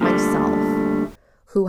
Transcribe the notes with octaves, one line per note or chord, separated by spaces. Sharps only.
A#2 D3 G3 A3